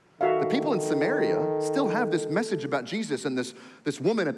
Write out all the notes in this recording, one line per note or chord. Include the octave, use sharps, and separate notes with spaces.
D#3 F#4 A4 E5 F5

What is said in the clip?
The people in Samaria still have this message about Jesus and this, this woman at